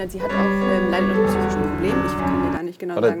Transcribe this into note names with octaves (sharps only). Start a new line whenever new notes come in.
B4
G3 C#5
B3 C#5
G3 C#5
A4
E2
F#4
D3
F#3 D4
F#2 C#4
D4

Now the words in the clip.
hast, sie hat auch ähm, leidet unter psychischen Problemen. Ich kann dir gar nicht genau Oder sagen.